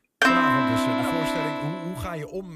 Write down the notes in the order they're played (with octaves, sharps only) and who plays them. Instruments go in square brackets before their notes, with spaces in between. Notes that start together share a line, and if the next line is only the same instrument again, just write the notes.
[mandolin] C4 G6 [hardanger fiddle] D4 E4